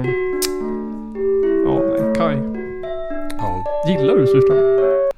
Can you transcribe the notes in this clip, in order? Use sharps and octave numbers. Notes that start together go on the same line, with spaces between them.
F#4
D4
A3
A3
G4
E4
C#5
A3
B4
F#4
E5
D4
A5
D5
G4
G4
E5
C#5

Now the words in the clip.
ju... Ja, nej. Kai. Ja. Gillar du surströmming?